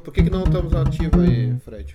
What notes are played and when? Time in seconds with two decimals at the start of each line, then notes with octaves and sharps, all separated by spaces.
0.19 E3
0.32 F#3
0.45 D#3
0.59 D3
0.72 C#3
0.86 D#3
0.99 E3
1.13 F3
1.27 B2